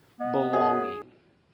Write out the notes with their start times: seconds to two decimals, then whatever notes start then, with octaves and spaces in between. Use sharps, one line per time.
0.20 B3 D#5
0.53 F#2 G#4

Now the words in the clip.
belonging.